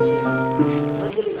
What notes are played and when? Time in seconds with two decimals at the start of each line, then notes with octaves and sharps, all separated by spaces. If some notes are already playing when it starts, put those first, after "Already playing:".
Already playing: C3 A#4
0.25 C3
0.59 D3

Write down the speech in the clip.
ما الدليل